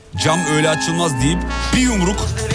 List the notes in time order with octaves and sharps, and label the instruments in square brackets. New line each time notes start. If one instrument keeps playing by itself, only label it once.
[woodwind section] G#3 C4 A5 [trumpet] G#5
[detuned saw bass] A#1
[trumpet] C#4
B4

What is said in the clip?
cam öyle açılmaz deyip bir yumruk